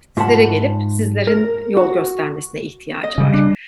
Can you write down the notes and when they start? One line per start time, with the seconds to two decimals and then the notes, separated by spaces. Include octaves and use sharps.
0.17 G#2 F4 E5 F#5 A5 B5
1.27 A#4
1.77 F#4
3.03 D#5
3.18 C#3 G3
3.33 D4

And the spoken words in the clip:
sizlere gelip sizlerin yol göstermesine ihtiyacı var.